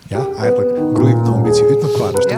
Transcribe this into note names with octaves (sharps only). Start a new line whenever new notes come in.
G4
B3
D#3
A#2
D#1
G#4
G#4
C3
B4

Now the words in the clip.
Ja, eigenlijk groeien we nog een beetje uit elkaar. Dus Ja.